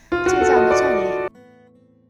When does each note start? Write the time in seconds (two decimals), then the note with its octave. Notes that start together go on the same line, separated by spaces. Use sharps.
0.12 F4
0.26 F#4
0.41 A4
0.56 D#5
0.71 D5